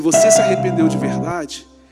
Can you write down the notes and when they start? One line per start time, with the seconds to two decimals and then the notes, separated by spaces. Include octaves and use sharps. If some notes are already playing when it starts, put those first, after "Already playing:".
0.13 C2 E5
0.35 C2 F5
0.58 C2
0.80 C2
1.02 C2